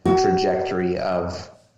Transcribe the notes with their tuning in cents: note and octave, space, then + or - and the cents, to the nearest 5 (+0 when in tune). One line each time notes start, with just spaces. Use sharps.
F#4 +25